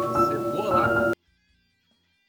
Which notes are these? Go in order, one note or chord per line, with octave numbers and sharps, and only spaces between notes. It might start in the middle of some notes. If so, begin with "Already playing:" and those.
Already playing: C#6 E6
E6
E6
F6
F6